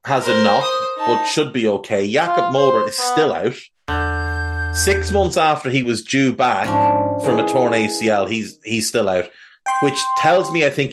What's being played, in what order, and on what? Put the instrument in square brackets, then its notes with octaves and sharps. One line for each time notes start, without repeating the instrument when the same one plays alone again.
[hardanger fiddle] A#4 C5
C5 D#6
D#4 A5
[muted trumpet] F4
C5
B3
[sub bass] E2 [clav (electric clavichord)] D3 [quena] G6
[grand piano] G#2 [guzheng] F3 C#4 D4
[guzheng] D#3 [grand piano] E4 G#4 B4
[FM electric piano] G5 C6